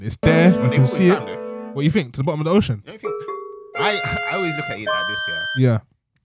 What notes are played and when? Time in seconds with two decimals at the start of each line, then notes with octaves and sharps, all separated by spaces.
0.23 A3 B3 B4 D5
3.05 G#4 A#4
3.28 G4
3.75 G#4 B4 F5
4.87 D#5 C6 D6 G6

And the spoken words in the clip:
It's there. But you can see it. though. What do you think to the bottom of the ocean? You don't think? I I always look at it like this. Yeah, Yeah,